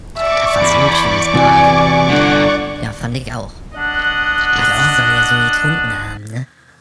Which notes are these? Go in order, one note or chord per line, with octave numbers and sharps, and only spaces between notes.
D5 E5 C#6 D6
E2 B5
C3 E3 F#4 G#5
G2 D3 F#5
D4 D#5 F#5